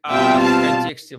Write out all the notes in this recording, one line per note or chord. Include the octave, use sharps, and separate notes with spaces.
B2 G3 C4 F4 E5 G5
F5 A5